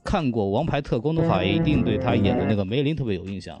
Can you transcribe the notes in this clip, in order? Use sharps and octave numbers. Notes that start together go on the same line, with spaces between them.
E3
F3
E3
C2
F2
C3
G2
B2
C#3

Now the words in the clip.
看过《王牌特工》的话，一定对他演的那个梅林特别有印象。